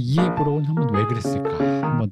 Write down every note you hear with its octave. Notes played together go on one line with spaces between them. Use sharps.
A#1
A5
A#3
G#4
C#3
A4
C#3
D#3